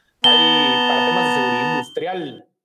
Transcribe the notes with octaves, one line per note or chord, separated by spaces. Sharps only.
B3 A5 A#5 G7